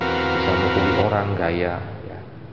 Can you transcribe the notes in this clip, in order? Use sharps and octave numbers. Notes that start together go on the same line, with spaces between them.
E2 C4 F#4 A#4 B4 F5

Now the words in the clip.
bisa mukuli orang gaya ya.